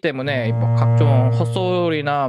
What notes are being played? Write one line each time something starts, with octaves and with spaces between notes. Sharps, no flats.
A#2